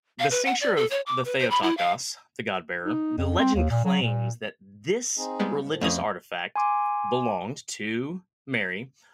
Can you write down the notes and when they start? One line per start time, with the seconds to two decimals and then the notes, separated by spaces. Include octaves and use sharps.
0.19 F5
0.31 B4
0.45 F#5
0.60 D5
0.76 A4
0.90 C#5
1.06 D6
1.25 B4
1.39 C5
1.50 B5
1.63 E4
1.77 F5
2.85 D#4
3.17 F2
3.39 C4
3.55 D#2
3.70 A#2
3.85 F#3
4.02 A#2
5.18 C4 D#4 G#4
5.39 G3 G#3 B3
5.67 A2 F3
5.81 F2 A3 C#4 D#6
6.56 G#5 C6 D6